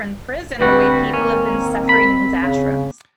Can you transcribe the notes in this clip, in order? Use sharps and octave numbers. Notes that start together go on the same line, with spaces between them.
D2 G3 C4 F#4 B4
D#3 A#3 C#4 A#4
B5
C#3